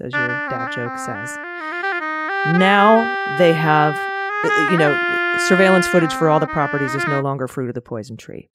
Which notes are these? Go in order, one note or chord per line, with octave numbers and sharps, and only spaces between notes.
D4
D4
C4
C4
D4
C4
D4
F4
D#4
F4
G4
F4
D#4
G4
G4
G#4
G#4
G4
G#4
A#4
G#4
D#4
G4
F4
C4
D#4
D4
D#4
F4
D#4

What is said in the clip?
as your dad joke says, now they have uh, you know, surveillance footage for all the properties is no longer fruit of the poison tree.